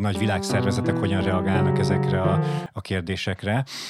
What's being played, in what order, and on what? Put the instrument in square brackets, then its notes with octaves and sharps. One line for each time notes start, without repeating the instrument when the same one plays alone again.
[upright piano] G3
B2
E3
G3
[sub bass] C#3 [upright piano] F#3
[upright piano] F#3
[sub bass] D3 [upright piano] F3
[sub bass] D#3
D3